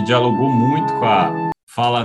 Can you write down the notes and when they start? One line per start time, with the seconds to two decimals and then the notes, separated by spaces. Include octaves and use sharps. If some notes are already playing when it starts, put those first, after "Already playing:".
Already playing: E4 A5
0.34 C#3
0.78 G#3
1.21 E3